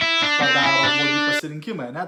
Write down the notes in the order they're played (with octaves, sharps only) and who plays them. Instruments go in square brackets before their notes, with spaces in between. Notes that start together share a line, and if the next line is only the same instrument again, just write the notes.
[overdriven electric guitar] E4
D4
C4
E4
D4